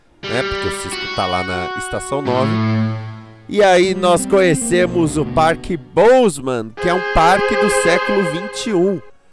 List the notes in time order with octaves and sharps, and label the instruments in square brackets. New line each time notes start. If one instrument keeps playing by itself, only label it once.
[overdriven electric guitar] G3
F#4
A2
[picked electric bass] G3
C4
A#3
B1
D2
B2
[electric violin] G#4 C5